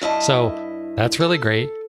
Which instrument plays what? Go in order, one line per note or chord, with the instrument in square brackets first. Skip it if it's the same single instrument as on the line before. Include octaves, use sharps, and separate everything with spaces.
[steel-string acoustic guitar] G2 E4 D#5 A5
A4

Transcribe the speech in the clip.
So that's really great.